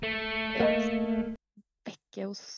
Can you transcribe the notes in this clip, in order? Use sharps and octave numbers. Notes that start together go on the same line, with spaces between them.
A3
A#3 D#5